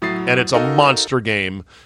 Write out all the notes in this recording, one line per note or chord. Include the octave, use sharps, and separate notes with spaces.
A2 F#3 E4 D#6 A6 C7
D#4 F#4 A4 A#4 D#5 F5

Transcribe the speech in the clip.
And it's a monster game.